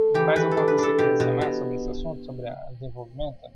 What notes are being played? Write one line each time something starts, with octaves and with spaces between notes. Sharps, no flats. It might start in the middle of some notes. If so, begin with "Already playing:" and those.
Already playing: A3 A4
E3 G4
E3 B4
A4
D4
B4
D4 A4
B2 G4
B2
B2